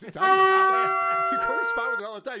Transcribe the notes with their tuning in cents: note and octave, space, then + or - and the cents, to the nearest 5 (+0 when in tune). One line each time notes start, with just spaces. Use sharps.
G4 -45
F5 -40
A#4 -5